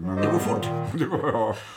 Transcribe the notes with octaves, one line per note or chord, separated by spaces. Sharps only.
F#3
D#4 F#4 G4 A4 C5 D#5
G3 B3
A#2 D#3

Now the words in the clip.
Men Det går fort. det går, ja.